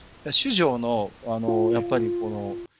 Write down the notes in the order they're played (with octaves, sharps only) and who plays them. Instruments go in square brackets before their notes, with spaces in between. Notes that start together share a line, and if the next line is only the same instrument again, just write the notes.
[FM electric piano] F4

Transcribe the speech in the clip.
う、主女の、あの、やっぱりこの、